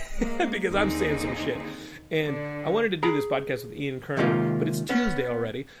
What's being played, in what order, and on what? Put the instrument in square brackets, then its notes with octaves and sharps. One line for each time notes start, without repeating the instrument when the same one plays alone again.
[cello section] G#3 A#3
D#2 D3 C4 D#4 G#4
D3
[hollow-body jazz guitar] G#4 A#5 B5
C3 D#3 G#3 A#3 C#4 F4
B3 C#4